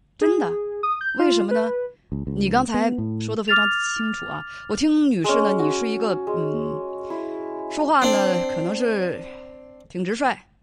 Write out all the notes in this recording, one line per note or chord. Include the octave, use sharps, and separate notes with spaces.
G#4
D#6
G6
F4
B4
C#2
C#2
B3
A2
D6 F6 A6 F7
G#3 C#4
F#4
G#3
E4
C4 D4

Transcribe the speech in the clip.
真的，为什么呢？你刚才说的非常清楚啊！我听女士呢，你是一个嗯，说话呢可能是挺直率，